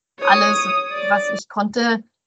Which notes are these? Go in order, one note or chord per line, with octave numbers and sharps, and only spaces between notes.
C#5 D#6
D5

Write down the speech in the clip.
alles, was ich konnte,